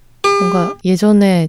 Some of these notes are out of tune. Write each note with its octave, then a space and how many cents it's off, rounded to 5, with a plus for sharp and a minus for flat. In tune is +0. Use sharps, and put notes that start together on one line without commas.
G4 +40